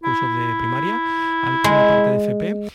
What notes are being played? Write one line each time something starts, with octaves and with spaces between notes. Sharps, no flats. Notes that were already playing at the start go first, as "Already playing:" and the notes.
E4
G#3